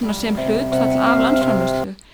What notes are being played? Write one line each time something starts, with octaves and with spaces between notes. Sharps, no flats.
G3 F5
C3
C3 F#5
C3 F5
E5
F5
C3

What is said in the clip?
sem hlutfall af landsframlöslu